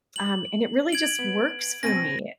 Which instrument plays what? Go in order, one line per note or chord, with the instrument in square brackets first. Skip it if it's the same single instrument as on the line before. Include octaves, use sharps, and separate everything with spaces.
[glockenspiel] F#7
G#6 D7 F#7
[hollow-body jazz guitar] B3
[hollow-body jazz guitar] B2 C4 C#4 [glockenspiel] A#6 D#7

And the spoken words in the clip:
um, and it really just works for me.